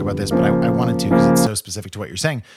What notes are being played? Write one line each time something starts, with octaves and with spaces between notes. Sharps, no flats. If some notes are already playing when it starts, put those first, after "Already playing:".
Already playing: F2 D3 G3 B3 D4
C#3 F3 A#3
C#3 F3 A#3